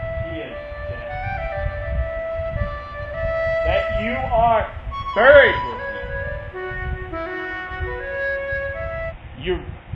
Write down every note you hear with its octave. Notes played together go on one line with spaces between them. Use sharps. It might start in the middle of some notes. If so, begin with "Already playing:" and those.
Already playing: E5
D5
F#5
G5
E5
D5
D5
E5
E5
D5
D5
E5
C#6
C#6
B5
A5
B5
B4
C#5
B4
C#5
D5
F#4
E4
F#4
B4
C#5
E5